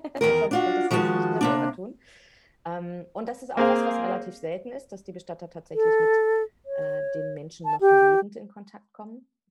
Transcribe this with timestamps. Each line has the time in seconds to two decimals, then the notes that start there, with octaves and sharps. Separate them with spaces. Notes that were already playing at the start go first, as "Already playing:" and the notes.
0.21 E2 C3 D#3 A#4
0.51 D4 F4 F#4
0.91 D#3 F3 G#3 F#4 A5
1.41 C3 A#3 D4
3.57 A#3 C4 G#4 F5
5.75 A4
6.66 C#5
7.65 A5
7.81 G4